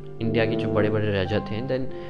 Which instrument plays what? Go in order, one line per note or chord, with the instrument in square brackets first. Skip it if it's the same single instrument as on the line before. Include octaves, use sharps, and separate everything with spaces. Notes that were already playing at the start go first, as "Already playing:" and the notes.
[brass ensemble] D#2 A2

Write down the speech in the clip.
इंडिया के जो बड़े बड़े राजा थे then